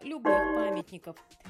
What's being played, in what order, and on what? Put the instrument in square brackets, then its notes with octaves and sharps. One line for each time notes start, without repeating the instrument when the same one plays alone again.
[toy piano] D#4 F#4 G4 C#5 D5